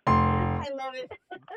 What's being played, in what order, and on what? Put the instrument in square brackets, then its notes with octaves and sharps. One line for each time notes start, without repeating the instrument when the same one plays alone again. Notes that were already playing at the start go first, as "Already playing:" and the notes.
[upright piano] F1 C6